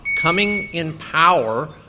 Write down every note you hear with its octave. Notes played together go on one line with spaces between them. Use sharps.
C#7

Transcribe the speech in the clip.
coming in power